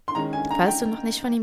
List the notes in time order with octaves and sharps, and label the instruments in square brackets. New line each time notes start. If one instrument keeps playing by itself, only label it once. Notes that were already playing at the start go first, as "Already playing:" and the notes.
[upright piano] C6
D#3 G#3 C#4 A#5
G#5
A#5
G5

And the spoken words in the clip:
Falls du noch nicht von ihm